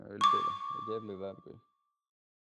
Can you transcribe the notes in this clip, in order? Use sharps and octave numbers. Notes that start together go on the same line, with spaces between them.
C#6 D6